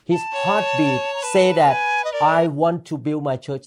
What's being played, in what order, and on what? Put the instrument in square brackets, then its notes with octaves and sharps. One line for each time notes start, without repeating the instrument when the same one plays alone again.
[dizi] A5
[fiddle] C#5
[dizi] A#5
[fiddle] B4 [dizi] A5
[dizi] G#5
D#5
[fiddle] A#4 [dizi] D5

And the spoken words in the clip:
His heartbeat say that I want to build my church.